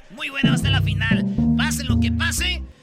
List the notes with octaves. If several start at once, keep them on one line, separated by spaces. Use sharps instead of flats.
C#3 E3 A3 B3
C2 G2 C3 D#3
B2 G3 A3
D2 D#3 A#3
E2 A2 A#3
C2